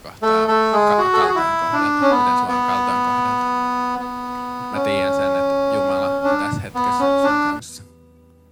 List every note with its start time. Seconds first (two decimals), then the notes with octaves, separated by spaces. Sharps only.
0.22 A3 A4
0.48 A3 A4
0.72 G#3 G#4
0.98 F#4
1.13 A4
1.21 G#4
1.28 F#4
1.35 E4
1.73 D4
2.01 C#4
2.10 B3
2.48 B3
3.99 B3
4.74 C#4
6.24 D4
6.75 B3
6.99 C#4
7.24 D4